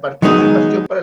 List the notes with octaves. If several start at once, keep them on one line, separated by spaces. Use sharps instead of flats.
D#3 F#3 G#3 B3 D#4 F#4